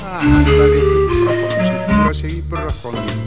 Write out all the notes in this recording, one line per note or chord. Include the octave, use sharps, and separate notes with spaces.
D4
G#4
G4
F4
D#5
F#3
G#3